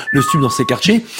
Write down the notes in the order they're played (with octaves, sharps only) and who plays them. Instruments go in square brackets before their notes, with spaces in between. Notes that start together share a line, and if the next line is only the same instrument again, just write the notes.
[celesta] A6
D#6
C#6